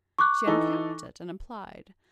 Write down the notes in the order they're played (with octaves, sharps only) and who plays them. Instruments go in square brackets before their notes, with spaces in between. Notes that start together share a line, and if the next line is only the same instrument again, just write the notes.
[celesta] C#6 D6 F#6
[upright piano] E3 D#4 A4